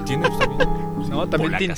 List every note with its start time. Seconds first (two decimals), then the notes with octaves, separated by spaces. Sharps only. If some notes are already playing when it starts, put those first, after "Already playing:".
Already playing: G2 G4 G5
0.08 G#4 G#5
0.21 E3 A#5
0.33 A4 A5
0.58 E3 G#4 G#5
0.97 G2